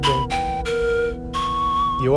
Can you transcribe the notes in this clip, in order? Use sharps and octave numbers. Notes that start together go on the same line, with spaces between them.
B5
G5
A#4
C#6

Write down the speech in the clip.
bem. E eu